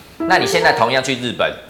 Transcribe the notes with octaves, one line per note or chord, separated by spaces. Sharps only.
E4
F4
G4
A4
A#4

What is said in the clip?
那你现在同样去日本